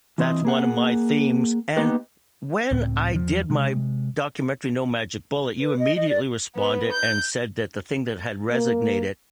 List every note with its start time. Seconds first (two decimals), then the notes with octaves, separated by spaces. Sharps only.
0.18 E3 C4 D#5
0.45 A#3 G#4 F#5
1.77 A#3 B3 D#4 G4 B4
2.71 C#2 A2 C4
3.13 E2 F3
3.50 C3 G#3
5.60 B4
5.79 D#5
5.96 D#5
6.09 D5
6.56 B3
6.92 G6
8.51 A#3